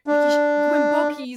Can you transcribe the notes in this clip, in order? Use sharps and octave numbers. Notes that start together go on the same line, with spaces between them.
D4